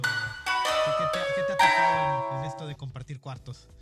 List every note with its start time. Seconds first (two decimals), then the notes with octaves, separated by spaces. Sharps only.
0.04 F#6
0.46 F#4 B5
0.65 D5 D#5 E6
1.13 C#5
1.59 E4 C#5 G5 A#5